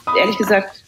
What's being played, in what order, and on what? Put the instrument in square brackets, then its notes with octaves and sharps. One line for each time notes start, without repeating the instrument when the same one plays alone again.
[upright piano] B5 D#6